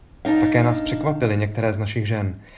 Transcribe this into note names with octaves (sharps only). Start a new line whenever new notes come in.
D4 D#4 F5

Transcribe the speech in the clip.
Také nás překvapily některé z našich žen.